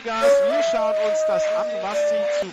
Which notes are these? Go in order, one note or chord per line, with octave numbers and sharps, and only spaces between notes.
C#5
E5
D#5
D5